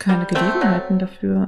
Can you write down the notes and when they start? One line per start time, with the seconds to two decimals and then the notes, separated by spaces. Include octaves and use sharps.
0.09 G3
0.35 A3 C4
0.61 F#3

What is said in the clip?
keine Gelegenheiten dafür.